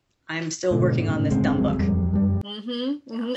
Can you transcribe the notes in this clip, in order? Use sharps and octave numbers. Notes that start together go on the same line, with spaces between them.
G#2 B2 D3
A2 C#3
G1 G#3 C4
D1 F#3 G#3
F2 G3
F#2 G3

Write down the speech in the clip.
I'm still working on this dumb book. Mm-hmm, mm-hmm.